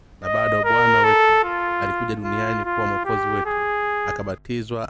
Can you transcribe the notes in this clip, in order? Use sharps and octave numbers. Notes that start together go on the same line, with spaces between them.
D#5
A#4
A4
F4
F4
F4
G4
G#4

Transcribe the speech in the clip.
na bado bwana wetu alikuja duniani kuwa mwokozi wetu akabatizwa